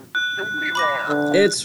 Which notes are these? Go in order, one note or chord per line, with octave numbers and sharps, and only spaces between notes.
F#6
B5 D6 A#6
D3